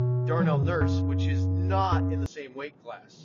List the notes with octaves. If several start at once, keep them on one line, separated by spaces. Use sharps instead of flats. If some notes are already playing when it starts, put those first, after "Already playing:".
Already playing: B2
F#3
E3
C#3
F#2
F#2
F#2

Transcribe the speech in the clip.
Darnell Nurse, which is not in the same weight class.